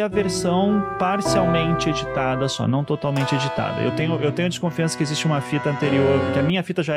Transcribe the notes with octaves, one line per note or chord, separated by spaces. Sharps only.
A1 D2 F3 F#3 E4
G4
G#1 C3 B3 E4
C5
E4
A3 B3
B2 D#4
B2
F#2 C3 C#4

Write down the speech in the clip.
a versão parcialmente editada só, não totalmente editada. Eu tenho, eu tenho desconfiança que existe uma fita anterior, que a minha fita já